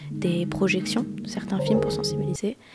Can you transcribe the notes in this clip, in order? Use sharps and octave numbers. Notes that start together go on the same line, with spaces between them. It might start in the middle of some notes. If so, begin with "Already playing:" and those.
Already playing: D3
G#2
G3
D#3
G#2
A#3
G3
A#3
G3
D3 C5
A#4
D#2 G#4
G3
D3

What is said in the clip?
des projections, certains films pour sensibiliser,